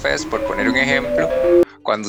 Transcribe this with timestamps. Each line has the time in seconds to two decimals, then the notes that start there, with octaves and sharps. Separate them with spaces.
0.19 D#4
0.33 C#5
0.46 B5
0.60 C4
0.79 B3
0.91 B4
1.04 D5
1.18 E5
1.30 C5
1.44 F4